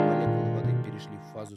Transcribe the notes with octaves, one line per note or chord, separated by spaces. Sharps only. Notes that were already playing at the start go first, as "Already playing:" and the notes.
Already playing: D#3 G#3 D4 F4
A#2
B2